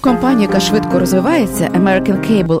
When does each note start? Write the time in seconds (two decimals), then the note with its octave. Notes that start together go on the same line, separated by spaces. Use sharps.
0.07 F3 G#4
0.28 D4
0.49 F3 G3
0.70 D3
0.90 C3 A#4
1.11 G4
1.32 C4
1.53 G#3
1.73 C3 D#4
1.94 C4
2.15 D#3 G3